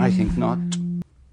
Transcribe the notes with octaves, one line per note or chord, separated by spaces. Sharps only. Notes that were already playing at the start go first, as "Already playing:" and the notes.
Already playing: F#3
F3